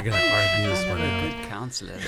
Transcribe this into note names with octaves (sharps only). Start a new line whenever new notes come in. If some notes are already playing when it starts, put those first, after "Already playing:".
E5
D5
A#3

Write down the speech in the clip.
are going to argue this I'm one a out. good counselor.